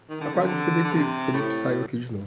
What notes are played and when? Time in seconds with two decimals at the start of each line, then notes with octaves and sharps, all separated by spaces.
0.09 D#3
0.21 D3
0.34 C3
0.45 D3
0.84 D3
0.92 C3
1.33 A2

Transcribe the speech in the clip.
Rapaz, o Felipe, Felipe saiu aqui de novo.